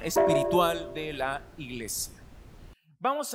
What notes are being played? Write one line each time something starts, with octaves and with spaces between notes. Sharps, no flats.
F4 G4 D5 E5